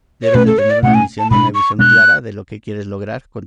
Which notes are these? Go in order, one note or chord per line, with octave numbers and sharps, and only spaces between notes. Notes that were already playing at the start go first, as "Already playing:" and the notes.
C#5
B2 A3 C#4 B4
A4
C#5
D5
B2 A3 C#4 F#5
G#5
A5
B2 G#3 B3 D4 B5
C#6
B2 G#3 B3 D4 F#6